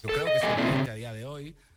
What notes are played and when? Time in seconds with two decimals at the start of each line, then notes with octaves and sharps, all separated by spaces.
0.09 A4
0.27 D#5
0.43 G4 A4 D5 D#5 G5 G#5
0.57 A3 A#3 C4 D4 E4 F4
0.70 C#3 C4